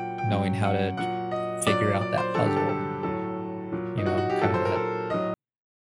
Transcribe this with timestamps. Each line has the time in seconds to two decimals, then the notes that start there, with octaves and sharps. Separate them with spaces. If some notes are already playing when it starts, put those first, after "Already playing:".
Already playing: A#2 F#3 F#5 G5
0.18 G5
0.28 F#2 F#3
0.64 F#5
0.97 A#2 F#3 F#5
1.31 D#5
1.66 A#2 F#3 D5
2.01 D5
2.18 C5
2.35 G2 D3 F#3 A4
2.46 G4
2.57 A4
2.69 A4
3.03 A2 F#3 A4
3.72 A#2 F#3
3.98 D#4
4.06 F#4
4.18 F#4
4.30 G4
4.41 A#2 F#3 A4
4.54 C5
4.65 A#4
4.75 A4
5.10 A2 F#3 D#5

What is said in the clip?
knowing how to figure out that puzzle and, you know, kind of that